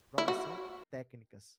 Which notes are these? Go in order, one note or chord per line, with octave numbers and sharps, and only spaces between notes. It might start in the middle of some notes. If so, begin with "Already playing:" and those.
E4
F#4